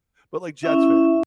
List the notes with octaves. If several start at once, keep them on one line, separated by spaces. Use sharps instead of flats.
C#4 E4 E5